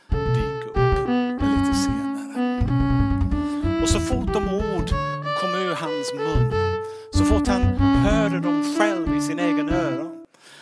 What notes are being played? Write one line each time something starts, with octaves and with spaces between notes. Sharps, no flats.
C#3 A4
B2
C#3
B2 G4
C#3
B3
G2 C#4
F#2
G2
A2
B3
A2
B2 C#4
C#3
B2
A2
G2
F#2
E2 D4
F#2 E4
F#2
F#2
E2
F#2
F#3
E3 G4
F#3
E3 A4
E3
D3 C#5
D5
B4
A4
B2
F#2 A4
F#2 D4
E2
E2 B3
F#2
G2 C#4
B2
D3
E3 C#4
D4
E4
D3 D4
D4
C#3 E4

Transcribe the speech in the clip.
dyker upp lite senare. Och så fort de ord kom ur hans mun. Så fort han hörde dem själv i sin egen öron.